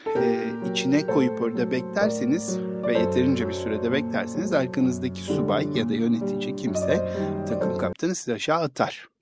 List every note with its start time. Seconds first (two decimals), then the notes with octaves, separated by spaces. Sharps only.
0.06 A4
0.15 A#2 G4 A#4
0.62 F#3
1.08 A2 A4 C5
1.55 F#3
2.01 A2 A#4 D5
2.48 F#3
2.83 D5
2.95 F#2 A4 C5
3.41 F#3
3.88 A#2
4.34 F#3
4.81 F#2
5.28 D3 G3
5.74 A#2
6.21 G3
6.67 F#2
6.75 D#5
6.82 D5
6.89 C5 D#5
7.14 D#3 G3
7.50 D5
7.61 F#2 A4 C5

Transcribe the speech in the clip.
Ee, içine koyup orada beklerseniz ve yeterince bir sürede beklerseniz arkanızdaki subay ya da yönetici kimse takım kaptanı sizi aşağı atar.